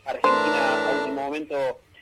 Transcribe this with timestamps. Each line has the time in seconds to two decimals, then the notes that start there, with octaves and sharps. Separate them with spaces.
0.24 A2 E3 A3 D4 A#4 C5 E5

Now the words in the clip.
Argentina a último momento,